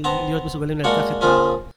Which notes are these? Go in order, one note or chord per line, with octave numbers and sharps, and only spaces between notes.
B3 C4 A5 A#5
G#3 A#3 D4 F#4 C#5 F#5
F3 A#3 C4 C#4 F4 G#4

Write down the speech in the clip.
להיות מסוגלים לנתח את, ה,